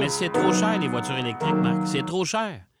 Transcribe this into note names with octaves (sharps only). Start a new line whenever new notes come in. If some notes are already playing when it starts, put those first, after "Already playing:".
Already playing: C#2 C#3
F#3 B3 D#4
D#3 F#3 A#3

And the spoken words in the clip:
Mais c'est trop cher, les voitures électriques, Marc. C'est trop cher.